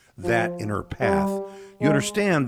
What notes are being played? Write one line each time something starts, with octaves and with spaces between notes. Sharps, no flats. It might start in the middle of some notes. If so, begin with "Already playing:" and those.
F3
G3
G#3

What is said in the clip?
that in her path. You understand